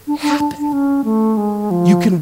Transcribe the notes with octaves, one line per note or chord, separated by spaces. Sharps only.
D4
D4
D4
D4
C#4
A3
G#3
F3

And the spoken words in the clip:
happen. You can